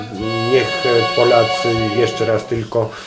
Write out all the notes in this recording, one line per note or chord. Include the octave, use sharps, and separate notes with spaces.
C#5 F#5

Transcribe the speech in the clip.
niech Polacy jeszcze raz tylko